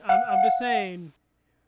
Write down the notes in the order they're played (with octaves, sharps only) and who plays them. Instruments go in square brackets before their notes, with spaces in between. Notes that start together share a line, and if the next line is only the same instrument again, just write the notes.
[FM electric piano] F5 F#5